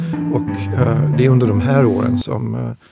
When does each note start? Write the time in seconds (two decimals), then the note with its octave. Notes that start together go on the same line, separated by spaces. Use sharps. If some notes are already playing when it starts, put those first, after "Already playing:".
Already playing: E3
0.13 D4
0.47 G2
0.80 D3
1.13 A#3
1.46 B3
1.79 G2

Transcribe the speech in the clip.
Och det är under de här åren som